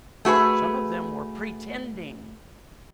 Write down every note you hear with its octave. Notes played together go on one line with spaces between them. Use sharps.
A3 F#4 G#4 B4